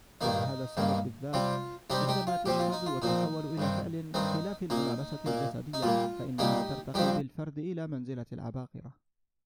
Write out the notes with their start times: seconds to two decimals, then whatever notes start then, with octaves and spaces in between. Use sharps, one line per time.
0.21 G2 D#3 A#3 D#4
0.77 G2 D#3 A#3
1.33 C3 G3 C4 F4
1.90 C3 G3 C4 D#4 G4
2.08 D#4 G4
2.27 F4
2.46 A#2 F3 C4 G4
2.59 F4
2.72 D#4
2.86 F4
3.02 A#2 F3 C4 D#4
3.58 G2 D#3 C4
4.14 G2 D#3 C4 D#4
4.70 A#2 A#3 D#4
5.26 A#2 A#3
5.74 D#4
5.82 A#2 G3 A#3 F4
6.38 A#2 G3 A#3 D#4 G4
6.94 G2 F3 C4 D#4 G4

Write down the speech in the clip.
ولهذا السبب بالذات عندما تشحذ وتحول إلى فعل خلاف الممارسة الجسدية فإنها ترتقي بالفرد إلى منزلة العباقرة.